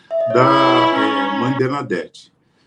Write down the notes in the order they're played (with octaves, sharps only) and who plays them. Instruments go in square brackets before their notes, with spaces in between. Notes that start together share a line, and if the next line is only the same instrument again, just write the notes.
[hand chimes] E5
D#5
C#5
[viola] E4 [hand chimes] G#4 B4
[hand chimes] B4 D#5
C#6
G#5 B5
[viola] C#4 [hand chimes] A#5 C#6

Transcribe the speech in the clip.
da é, Mãe Bernadette.